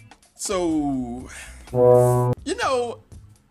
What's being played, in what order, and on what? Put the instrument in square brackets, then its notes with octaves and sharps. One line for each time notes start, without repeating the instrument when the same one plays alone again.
[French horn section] B2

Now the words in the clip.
So, you know,